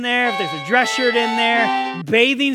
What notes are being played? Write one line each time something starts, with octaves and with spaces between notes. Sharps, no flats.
C#5 G5
A4 E5
F#5 A5
C4 G4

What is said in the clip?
there, if there's a dress shirt in there, bathing